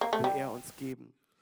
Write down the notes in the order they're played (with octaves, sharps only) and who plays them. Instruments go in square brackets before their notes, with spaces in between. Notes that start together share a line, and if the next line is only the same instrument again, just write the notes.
[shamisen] A#3
A3
G3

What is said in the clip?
will er uns geben.